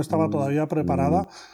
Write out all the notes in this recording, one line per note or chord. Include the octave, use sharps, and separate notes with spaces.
G#2
F2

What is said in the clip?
estaba todavía preparada